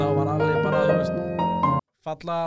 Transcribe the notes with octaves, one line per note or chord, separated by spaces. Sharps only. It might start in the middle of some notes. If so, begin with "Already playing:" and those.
Already playing: G#1 D#3 G#4
D#3
D#2 A#4
A#4
G3
C5
F2 D#5
F3
F1 A#5
C#3 C6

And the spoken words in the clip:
þá var allir bara, þú veist, falla